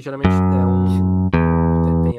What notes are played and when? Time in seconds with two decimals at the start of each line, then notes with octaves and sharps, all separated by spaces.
0.25 F#2
1.34 E2